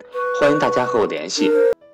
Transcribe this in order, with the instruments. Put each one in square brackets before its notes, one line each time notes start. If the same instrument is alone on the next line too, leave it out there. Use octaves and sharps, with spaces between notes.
[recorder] B4 [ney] C#6
[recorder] D4 [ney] A#4
[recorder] C5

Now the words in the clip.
欢迎大家和我联系，